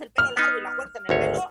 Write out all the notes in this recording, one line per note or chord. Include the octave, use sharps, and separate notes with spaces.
F6
B3 D#4
G#1 D2 C#5